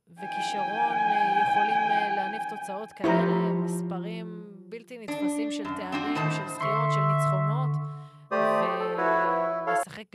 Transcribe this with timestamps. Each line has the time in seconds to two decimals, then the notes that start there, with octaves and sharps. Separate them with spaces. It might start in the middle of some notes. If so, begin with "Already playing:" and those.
0.21 G5 G#5
3.04 F3 E4 G4 C5 C#5 A#5
5.08 D4
5.65 F#2
5.92 C4 D4 F#4
6.15 A2 D#3 C5 A5
6.61 D3 E5 C6 C#6
8.31 A3 G4 C5 D5 D#6
8.80 A4
8.98 E4 F#4 B4 C#5
9.26 E4
9.67 A4 C#5 F5